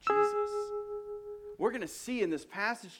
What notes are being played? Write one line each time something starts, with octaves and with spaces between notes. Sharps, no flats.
G#4 E6